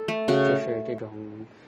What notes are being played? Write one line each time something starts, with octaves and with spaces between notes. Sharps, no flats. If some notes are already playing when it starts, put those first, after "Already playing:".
Already playing: A4
A3
C#3 F#4